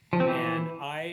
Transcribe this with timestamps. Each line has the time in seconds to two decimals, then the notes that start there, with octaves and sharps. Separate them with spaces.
0.13 F3
0.20 C4
0.27 E3